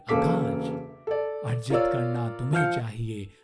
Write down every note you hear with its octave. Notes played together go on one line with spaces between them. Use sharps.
E1 C#3 A#3 A4 D6 B6
A4 D5
F4 A#4 C#5 D5 E6
F3 F5 F6 G6 C#7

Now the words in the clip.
अकाज, अर्जित करना तुम्हें चाहिए